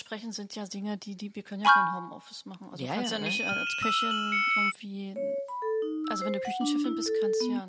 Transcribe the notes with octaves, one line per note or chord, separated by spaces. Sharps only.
G#5 B5 C#6 F6 G6
F#7
D#7
F6
E7
E6
F#7
C#7
C#7
C#5
B5
A4
D#4
E6
C5
F#5
D4
E4
A4
B3